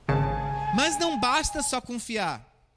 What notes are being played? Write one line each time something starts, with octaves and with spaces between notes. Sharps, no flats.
G#1 C#3 G#5 A5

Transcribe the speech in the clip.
Mas não basta só confiar,